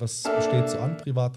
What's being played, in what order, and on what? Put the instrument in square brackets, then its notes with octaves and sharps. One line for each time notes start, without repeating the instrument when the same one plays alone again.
[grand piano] A#3 D4 A4 E5 F6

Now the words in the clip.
Was steht so an privat?